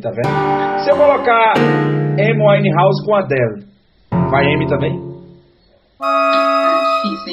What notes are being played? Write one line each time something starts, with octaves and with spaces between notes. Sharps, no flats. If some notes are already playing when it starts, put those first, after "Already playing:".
A#1 D#2 D3 G3
F2 C#4 C6
D3 F3 G#3 A#3 D#4
F1 C#3
C#4 E5 D#6